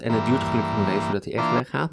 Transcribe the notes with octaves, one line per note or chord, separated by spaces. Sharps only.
G2 E3 A#3
E3 A#3 D4 F4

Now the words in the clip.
En het duurt gelukkig nog even voordat hij echt weggaat.